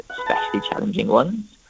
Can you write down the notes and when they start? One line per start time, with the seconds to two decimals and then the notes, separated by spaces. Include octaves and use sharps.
0.10 F#5
0.18 B4
0.26 A5
0.34 G#4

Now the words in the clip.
especially challenging ones.